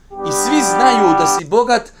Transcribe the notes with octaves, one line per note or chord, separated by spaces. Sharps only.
G3 B3 D4 G4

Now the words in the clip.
i svi znaju da si bogat